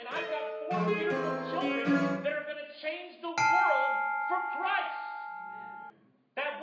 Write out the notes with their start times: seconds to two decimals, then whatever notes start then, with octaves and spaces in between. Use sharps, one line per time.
0.11 A4 D#5
0.71 F3 G#3
0.87 G#4
1.10 E2 C4
1.61 C#4
1.85 F#2 E3 C#4
3.38 G#5 A5 F6 C7 D7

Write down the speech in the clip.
And I've got four beautiful children that are going to change the world for Christ. That